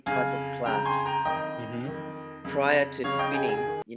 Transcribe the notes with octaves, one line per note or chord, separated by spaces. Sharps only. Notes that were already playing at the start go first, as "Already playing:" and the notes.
F2 C#3 F5 G#5
F2 C#3 G5 A#5
G#5 C6
G5 A#5
F2 D#3 D#5 G5
F2 D#3
F2 C#3
F2 C#3 C#5 F5
D#5 G5
G#4
G#4
D#3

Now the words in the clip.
type of class. hmm prior to spinning, you